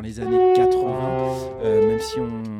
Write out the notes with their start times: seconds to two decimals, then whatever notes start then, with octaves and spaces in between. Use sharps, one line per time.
0.21 F#4
0.81 C3
1.61 A4